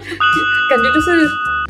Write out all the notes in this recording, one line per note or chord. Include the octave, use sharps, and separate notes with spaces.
D#6 F#6 E7 F#7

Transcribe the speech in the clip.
感觉就是，